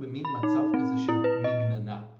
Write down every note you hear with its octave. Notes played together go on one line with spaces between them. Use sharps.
B5
D#4
C4
E4
B4
D#5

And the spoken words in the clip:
במין מצב כזה של מגננה